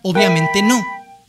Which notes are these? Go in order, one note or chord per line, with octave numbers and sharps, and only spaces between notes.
A#4 E5 G5 B5